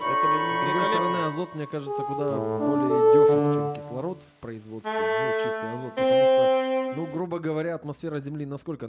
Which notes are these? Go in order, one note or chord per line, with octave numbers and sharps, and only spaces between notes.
A2 D4 D#4 F4 B5 C#6
G#4
A2
D4
A4
D3
A3
C4